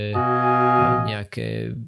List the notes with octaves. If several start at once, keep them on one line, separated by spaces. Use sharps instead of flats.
B2 F#4 D#5 F5 G#5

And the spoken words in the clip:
e, nejaké